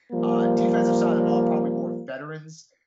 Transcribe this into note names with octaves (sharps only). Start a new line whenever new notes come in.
F3 G3 A#3